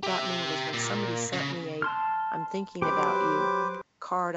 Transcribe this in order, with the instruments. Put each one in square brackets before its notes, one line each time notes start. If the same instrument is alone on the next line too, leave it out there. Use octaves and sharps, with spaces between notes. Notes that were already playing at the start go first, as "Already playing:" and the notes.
[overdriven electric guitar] G4 E5
A#2
C#3
[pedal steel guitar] A5 C6 F6
[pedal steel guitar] F#3 G4 [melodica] B4 C5 D6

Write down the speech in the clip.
got me was when somebody sent me a I'm thinking about you card